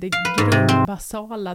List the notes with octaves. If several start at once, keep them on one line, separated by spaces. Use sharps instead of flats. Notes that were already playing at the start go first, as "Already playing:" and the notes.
F5
B4
G#2
C3
C4